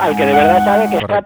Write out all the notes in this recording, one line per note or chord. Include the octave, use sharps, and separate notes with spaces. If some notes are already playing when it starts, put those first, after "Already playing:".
Already playing: G#2 G#5
F#5